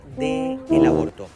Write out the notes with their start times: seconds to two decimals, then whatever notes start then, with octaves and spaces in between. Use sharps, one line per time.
0.18 C4
0.70 D#2 E4